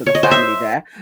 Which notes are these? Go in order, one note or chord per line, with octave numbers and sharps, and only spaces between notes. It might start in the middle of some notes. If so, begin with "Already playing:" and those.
C#5
D#5
C5
E5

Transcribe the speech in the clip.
of the family there.